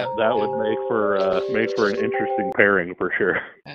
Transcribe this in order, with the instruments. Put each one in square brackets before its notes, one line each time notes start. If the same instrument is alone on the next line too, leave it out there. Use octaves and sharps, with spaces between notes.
[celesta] C5 A#5
C5
G#5
G4
C5
G4
C5
D5
G4
G4
G4
B4
B4
G4
C5 G5
C5 G5